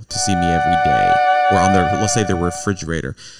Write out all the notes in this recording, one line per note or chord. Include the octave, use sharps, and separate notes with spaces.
D5 F#5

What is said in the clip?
to see me every day or on their, let's say, their refrigerator.